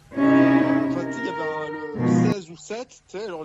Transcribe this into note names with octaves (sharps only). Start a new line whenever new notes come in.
C3 C#4 D#4 E4
A#4
B2 D#3 F3 G#3